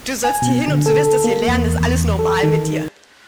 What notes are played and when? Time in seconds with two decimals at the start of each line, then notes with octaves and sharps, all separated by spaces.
0.24 G#5
0.42 B2
0.68 D3
0.86 A4
1.24 A#3
1.48 E2
1.80 E2
2.19 A4
2.43 D#3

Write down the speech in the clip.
Du sollst hier hin und du wirst das hier lernen, das ist alles normal mit dir.